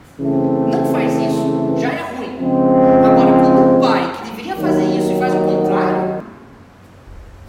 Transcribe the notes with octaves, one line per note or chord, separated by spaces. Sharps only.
C#3 E3 A3 C4
C#3 F3 G#3 C4
D#2 D#3 F#3